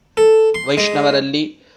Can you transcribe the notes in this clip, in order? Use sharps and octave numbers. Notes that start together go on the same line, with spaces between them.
A4
C6
G#3